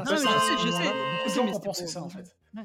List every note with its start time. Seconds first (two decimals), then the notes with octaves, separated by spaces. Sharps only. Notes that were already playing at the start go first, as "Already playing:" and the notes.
0.24 A3 C5 C6 D#6 F7 F#7
0.76 C5 A#5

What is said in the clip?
Non, ça, je sais, je sais. Il y a beaucoup de gens qui ont pensé ça, en fait.